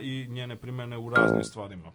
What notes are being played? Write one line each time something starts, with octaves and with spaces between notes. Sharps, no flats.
A1 F6